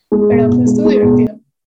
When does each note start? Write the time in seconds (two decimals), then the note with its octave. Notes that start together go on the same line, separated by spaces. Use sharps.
0.12 G#3
0.30 B2
0.48 B2
0.66 G#3
0.85 G#3
1.02 B2